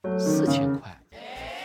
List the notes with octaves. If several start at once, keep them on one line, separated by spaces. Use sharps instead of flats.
F#3 A3 C#5
D#3
C#4
C#3
G#4